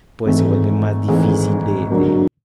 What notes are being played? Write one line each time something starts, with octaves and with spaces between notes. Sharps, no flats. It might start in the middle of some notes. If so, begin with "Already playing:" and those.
G#1 G#2 E3 A3
G#1 G#2 E3 A3
G2 D3 F#3 A#3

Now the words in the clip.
pues se vuelve más difícil de